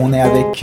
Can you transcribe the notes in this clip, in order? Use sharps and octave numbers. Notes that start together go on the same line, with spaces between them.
G#3